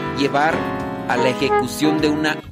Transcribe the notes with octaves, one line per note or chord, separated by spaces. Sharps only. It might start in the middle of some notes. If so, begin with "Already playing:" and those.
Already playing: D3 G3 B3 E4
C3 F3 G#3 C#4 F#4
G#3 B3 D#4 G#4 A#4
G#4
C#3 E3 G3 A#3 D#4 G4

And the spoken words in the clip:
llevar a la ejecución de una